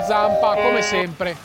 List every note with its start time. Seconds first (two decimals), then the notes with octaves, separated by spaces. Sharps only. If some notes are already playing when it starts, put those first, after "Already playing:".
Already playing: D5 D#5 F5 G5
0.23 D#5 G5
0.54 G#3